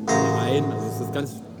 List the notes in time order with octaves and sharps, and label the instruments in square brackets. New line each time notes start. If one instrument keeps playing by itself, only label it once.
[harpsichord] A1 F#2 C#3 C5 A#5